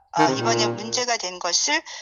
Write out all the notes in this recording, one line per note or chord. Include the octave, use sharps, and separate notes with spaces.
D#3
C3
A#2